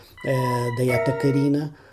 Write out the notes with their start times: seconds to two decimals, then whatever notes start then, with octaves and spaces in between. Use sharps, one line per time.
0.17 B5
0.89 A#4 E5 A#5 C#7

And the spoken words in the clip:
uh, da Eta Carina